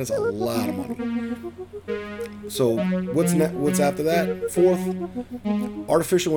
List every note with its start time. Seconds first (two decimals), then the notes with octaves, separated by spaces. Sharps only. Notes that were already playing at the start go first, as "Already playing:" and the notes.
0.09 C#5
0.17 G#4
0.24 A#4
0.39 F#4
0.54 B3 F4
0.65 D#4
0.76 C#4
0.87 A#3
0.99 A#3 B3
1.14 B3
1.28 B3
1.43 F4
1.58 F#4
1.73 G#4
1.87 G#3 A#4
2.18 A#4
2.43 G#4
2.55 G#4
2.66 C#5
2.76 F#3 D#5
2.91 C#5
3.07 B4
3.21 F3 A#4
3.37 F4
3.52 F#4
3.66 F#3
4.11 F#3 G#4
4.26 A#4
4.41 A#4
4.55 F#3 G#4
4.70 F4
4.85 F#4
5.00 F4
5.14 B3
5.30 B3
5.44 G#3 A#3
5.59 B3
5.75 D#4